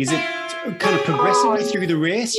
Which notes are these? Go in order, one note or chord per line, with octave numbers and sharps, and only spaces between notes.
E4 F4
G4 G#4 C#5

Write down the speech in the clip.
Is it kind of oh, progressively Oh, through the race?